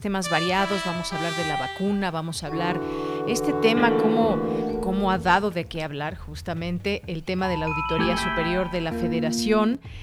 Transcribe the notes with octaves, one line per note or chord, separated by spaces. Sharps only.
D5
E4
G4
D3 E3 F#4
C#3 A3 A#3
A5 B5
E6 D#7
F#7 G7
A3 G4 G#5
E5 G5 B5
A#3 F4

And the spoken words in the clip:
temas variados. Vamos a hablar de la vacuna, vamos a hablar este tema, cómo, ha dado de qué hablar justamente el tema de la Auditoría Superior de la Federación,